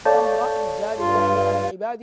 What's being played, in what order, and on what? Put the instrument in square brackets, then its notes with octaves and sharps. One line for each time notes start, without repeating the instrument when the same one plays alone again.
[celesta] A4 F5 G6 [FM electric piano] C#5 D5 A5
[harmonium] G2 F4